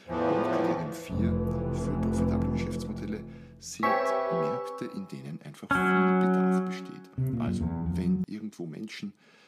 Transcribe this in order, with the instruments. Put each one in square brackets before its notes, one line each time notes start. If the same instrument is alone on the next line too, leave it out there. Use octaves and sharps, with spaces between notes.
[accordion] E2 A2 E3 F3
[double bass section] F1 F2 E3
[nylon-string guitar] C4 [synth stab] G4 C#5 E5 [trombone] B4 [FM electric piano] G#5 C#6 E6
[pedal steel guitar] F#3 C#4
[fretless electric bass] C3
A#2
F#2
E2
F2
F#3